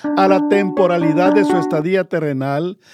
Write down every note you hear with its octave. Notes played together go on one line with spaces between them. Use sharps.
D4
D4
F#4
C#5
D4
D4
F#4